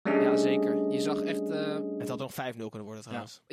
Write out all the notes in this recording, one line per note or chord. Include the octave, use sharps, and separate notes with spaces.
G3 A3 C#4 D4 G#4 D#5